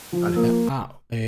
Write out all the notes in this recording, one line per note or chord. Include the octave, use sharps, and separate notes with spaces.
F3
A#3